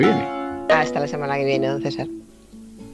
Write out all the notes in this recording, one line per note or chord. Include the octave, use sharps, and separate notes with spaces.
C#4 F4 F5 F#5 E6
B3 D#5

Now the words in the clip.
viene. Hasta la semana que viene, don César.